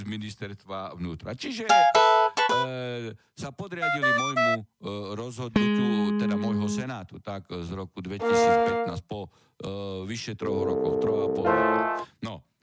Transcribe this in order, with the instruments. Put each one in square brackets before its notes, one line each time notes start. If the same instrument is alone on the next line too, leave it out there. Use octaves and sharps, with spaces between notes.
[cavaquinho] F5 G#5
A4 B4 E5
B4 A5 C#6
B4
[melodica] F5
D5
D6
E5
[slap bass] G#3
[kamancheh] A#3 F5
[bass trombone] C2 [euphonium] A4
[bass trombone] A2 [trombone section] F3 G#3 A3 [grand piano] F4 A#4 C5